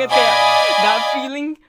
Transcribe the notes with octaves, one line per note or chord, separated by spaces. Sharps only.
D5 D#5 F5 G#5 B5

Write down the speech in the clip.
inget kayak ya. that feeling